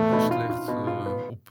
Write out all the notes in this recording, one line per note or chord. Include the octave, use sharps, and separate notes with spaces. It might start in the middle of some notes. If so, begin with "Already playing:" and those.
Already playing: E2 A3
B2
F4
F4
B2
F4
B3